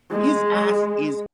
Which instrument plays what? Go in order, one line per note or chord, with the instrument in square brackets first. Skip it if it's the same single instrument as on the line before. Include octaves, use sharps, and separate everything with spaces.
[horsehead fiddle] G#3